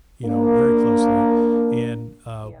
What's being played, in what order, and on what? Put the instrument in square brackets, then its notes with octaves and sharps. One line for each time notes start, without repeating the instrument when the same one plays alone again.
[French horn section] A#3 D4